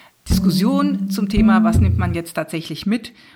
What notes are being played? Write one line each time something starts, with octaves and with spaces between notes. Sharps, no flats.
F#3 G3
A3
F2 A#2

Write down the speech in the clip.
Diskussion zum Thema, was nimmt man jetzt tatsächlich mit